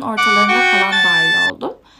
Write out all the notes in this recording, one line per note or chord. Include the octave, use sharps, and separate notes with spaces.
F#5 D6
F#4 G5 C#6
A5 A6